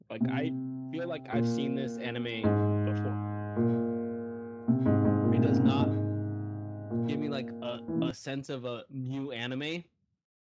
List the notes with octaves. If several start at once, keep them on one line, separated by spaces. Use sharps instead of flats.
C3
A#2
G#2
A#2
C3
G#2
G#2
A#2
C3
C#3
C3
G#2
A#2
E3
C#3